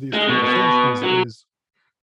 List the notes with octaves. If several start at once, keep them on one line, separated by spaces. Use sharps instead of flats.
G#3
B2
B2
F#3